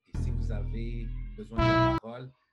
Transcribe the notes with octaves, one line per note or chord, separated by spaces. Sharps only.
E1
B1 A#2 E4